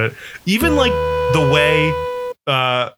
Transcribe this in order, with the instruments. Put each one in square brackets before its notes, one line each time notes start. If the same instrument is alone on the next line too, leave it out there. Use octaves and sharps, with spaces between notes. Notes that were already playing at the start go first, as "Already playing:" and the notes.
[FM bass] D#2 [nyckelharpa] B4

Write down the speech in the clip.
it. Even like the way uh